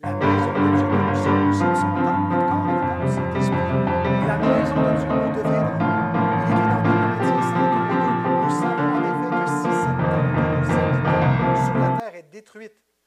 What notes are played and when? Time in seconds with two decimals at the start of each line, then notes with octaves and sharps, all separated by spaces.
0.03 G1
0.21 G2 D3 G3 A#3
0.37 G1
0.55 G2 D3 G3 A#3
0.73 G1
0.89 G2 D3 G3 A#3
1.07 G1
1.24 G2 D3 G3 A#3
1.43 G2
1.60 F3 C4 F4
1.78 G2
1.95 F3 C4 F4
2.13 G2
2.30 F3 C4 F4
2.48 G2
2.65 F3 C4 F4
2.82 F2
3.00 C3 G3
3.17 F2
3.35 C3 G3
3.52 F2
3.69 C3 G3
3.87 F2
4.04 C3 G3
4.22 D#2
4.40 D#3 A3 C4 D#4
4.57 D#2
4.75 D#3 A3 C4 D#4
4.92 D#2
5.10 D#3 A3 C4 D#4
5.27 D#2
5.44 D#3 A3 C4 D#4
5.62 A1
5.80 A2 F3 A#3 F4
5.97 A1
6.14 A2 F3 A#3 F4
6.32 A1
6.49 A2 F3 A#3 F4
6.67 A1
6.84 A2 F3 A#3 F4
7.02 A#2
7.20 F3 C4 G4
7.38 A#2
7.55 F3 C4 G4
7.72 A#2
7.89 F3 C4 G4
8.07 A#2
8.24 F3 C4 G4
8.43 D3
8.59 F3 A#3 F4
8.78 D3
8.95 F3 A#3 F4
9.12 D3
9.29 F3 A#3 F4
9.46 D3
9.64 F3 A#3 F4
9.82 F1
9.99 F2 D#3 A#3
10.16 F1
10.34 F2 D#3 A#3
10.52 F1
10.69 F2 D#3 A#3
10.86 F1
11.05 F2 D#3 A#3
11.22 C2
11.39 C3 F3 A#3
11.57 C2
11.75 C3 F3 A#3